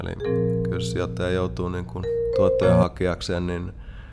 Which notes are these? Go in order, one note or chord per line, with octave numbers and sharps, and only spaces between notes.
G#4
A#2 F3 C4 A#4
A#4
C5
A#2 F3 A#3 C#5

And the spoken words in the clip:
Eli kyllä sijoittaja joutuu niin kuin tuottoja hakijakseen niin